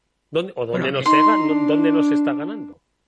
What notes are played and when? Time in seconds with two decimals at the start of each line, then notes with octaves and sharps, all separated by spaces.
1.06 D#4 C6
1.49 D4